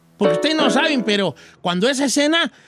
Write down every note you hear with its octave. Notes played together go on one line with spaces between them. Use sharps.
D#4 F#4 A4 D5
B3 C#4 D4 E4 G#4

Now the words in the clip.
porque ustedes no saben, pero cuando esa escena,